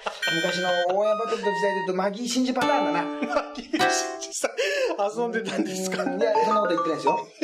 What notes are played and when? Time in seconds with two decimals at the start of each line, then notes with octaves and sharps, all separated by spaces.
0.22 F#6 G6 A#6 D7 G7
1.05 D#6
1.43 A#5
2.61 D4 A4 D5
3.79 E4 F#4 G4 C5 B5
6.06 C#4
6.21 D5
6.35 A5
6.51 D#6
6.65 C5
6.78 D6
7.07 A#5